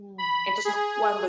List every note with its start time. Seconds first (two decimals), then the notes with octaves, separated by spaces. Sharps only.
0.18 B5
0.65 G#4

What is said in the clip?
Entonces, cuando